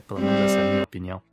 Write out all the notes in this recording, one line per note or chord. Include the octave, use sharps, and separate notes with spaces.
G3 C4